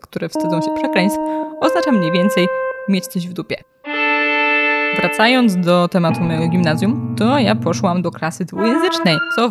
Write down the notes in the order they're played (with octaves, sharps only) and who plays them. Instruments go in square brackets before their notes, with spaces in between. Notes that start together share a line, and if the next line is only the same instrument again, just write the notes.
[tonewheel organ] D#4
C5
[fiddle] D4 A4
[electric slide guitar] G#2 B2 A3 A#3 G#5
[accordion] E4
F6